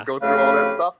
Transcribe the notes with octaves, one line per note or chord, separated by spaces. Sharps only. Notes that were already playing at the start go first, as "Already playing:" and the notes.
F2 C#3 A3 G4 B4 F5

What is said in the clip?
to go through all that stuff.